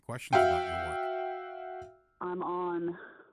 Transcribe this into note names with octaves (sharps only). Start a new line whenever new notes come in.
F#4 E5 F5 G5